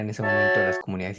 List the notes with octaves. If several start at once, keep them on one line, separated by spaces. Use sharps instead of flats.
F#4 C#5 E5 A5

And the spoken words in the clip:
en ese momento a las comunidades